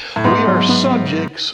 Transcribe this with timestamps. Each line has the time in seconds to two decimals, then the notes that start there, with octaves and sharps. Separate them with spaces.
0.16 A2
0.24 G#2 B3
0.47 F#3
0.69 B3
0.91 B3